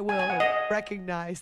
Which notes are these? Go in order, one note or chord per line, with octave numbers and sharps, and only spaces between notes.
G#5
G#5
F#5
D#5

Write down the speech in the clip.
will recognize